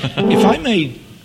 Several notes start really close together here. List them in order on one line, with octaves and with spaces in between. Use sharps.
G3 A3 B3 G#4 A4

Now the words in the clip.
if I made,